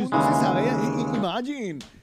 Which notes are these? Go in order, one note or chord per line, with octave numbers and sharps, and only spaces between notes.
D#2 C#3 E3 G#3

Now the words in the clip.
mundo se sabe. i- i- Imagine.